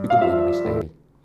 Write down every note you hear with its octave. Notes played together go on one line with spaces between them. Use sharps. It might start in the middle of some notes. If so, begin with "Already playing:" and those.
Already playing: G2
F5
F3 E5
A2